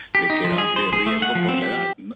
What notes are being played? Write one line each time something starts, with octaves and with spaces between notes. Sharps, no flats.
G4
D#4
F3
G#4
C5
G#4
A3
F#5
F3
C4
G4